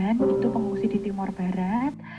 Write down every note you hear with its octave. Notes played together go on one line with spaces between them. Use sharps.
C3 G3 C4